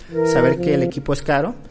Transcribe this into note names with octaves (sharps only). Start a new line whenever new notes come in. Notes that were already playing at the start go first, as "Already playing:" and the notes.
E3 A#4
F3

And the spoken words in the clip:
saber que el equipo es caro.